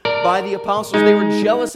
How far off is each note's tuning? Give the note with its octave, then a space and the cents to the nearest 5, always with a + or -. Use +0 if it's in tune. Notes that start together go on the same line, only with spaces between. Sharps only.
A#4 +0 D5 +0 A5 +30
G#3 +0 D#4 +20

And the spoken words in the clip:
by the apostles. They were jealous